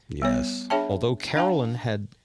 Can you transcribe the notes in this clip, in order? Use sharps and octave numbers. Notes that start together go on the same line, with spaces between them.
G3 B3 C#5
D4 G#4 C#5 E5 G5 A5
D4 F5 G5 A5